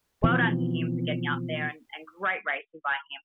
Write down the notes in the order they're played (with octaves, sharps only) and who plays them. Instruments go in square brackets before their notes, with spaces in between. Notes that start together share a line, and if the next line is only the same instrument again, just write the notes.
[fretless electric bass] B2 E3 F3 C4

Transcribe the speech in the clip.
well done to him for getting up there, and, and great racing by him.